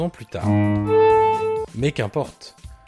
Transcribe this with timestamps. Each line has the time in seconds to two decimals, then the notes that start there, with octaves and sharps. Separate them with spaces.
0.42 G#2
0.88 A4